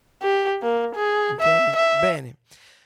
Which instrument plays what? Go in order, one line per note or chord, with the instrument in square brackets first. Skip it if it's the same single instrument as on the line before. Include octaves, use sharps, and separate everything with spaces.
[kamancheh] G4
A#3
G#4
E5
E5